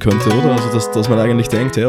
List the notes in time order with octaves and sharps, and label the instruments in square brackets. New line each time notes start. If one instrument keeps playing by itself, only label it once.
[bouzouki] B2 B4
C#5
B3 B4
G#3
C#3
E3 G#3